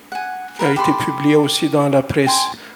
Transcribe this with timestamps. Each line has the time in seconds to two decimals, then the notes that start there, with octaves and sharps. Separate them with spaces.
0.12 F#5 G#5
0.59 A#4 B4 F#5
0.76 G4 A4 B5 C6
2.26 G5 G#5 C6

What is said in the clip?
qui a été publiée aussi dans la presse